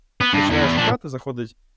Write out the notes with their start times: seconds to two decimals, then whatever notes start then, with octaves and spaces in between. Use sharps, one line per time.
0.21 B3
0.34 G2
0.50 E2
0.65 E2
0.78 A#2 D4